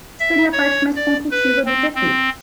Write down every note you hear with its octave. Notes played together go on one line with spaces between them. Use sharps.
E5
C#5
D5
B4
C4
C4